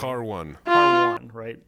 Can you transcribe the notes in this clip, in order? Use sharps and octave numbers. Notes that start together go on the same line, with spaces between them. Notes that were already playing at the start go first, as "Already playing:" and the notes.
F4